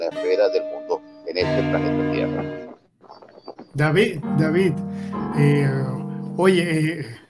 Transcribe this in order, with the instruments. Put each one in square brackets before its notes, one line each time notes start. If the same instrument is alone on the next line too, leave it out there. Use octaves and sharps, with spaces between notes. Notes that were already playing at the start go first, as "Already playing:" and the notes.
[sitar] D4 D#5
[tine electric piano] F2 D3 [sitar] B2 A#3 [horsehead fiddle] B3 F4 [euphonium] D4
[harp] G2 D#3 G3 A#3
D2 B2 E4 G#4 E5 C6
D3 E3 G3 A#3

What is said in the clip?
la esfera del mundo, en este planeta Tierra. David, David, eh, oye, eh,